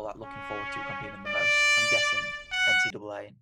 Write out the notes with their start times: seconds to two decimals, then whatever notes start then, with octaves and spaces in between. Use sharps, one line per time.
0.24 C#4
1.28 D5
2.52 F#5